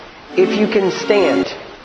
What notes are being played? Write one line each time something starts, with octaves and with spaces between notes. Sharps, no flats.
A3 C4 D4 F#4 A4
A#4
C#4 F#4 F5 F6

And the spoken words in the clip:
if you can stand,